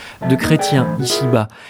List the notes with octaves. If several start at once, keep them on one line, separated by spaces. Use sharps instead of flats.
F2 F#3 A4 E5 A5
A#3 D#4 B4 D#5
G#4 A4 B4 D5 G5
F#2 A2 D3 E3 C5 B5
A#2 F#4
E4 F4 G#4 A#4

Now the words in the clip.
de chrétiens ici-bas.